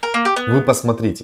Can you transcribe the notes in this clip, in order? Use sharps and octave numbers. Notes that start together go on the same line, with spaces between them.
A#4
A#3
G4
B3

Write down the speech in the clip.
Вы посмотрите.